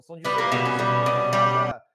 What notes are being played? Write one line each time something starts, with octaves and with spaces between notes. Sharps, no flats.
G3 B3
A#3
B2 B3
C#4
G3
B2
G3